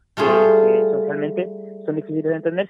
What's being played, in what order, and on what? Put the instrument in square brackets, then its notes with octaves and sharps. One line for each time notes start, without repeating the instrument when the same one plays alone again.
[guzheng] G3 A3 F4 G#4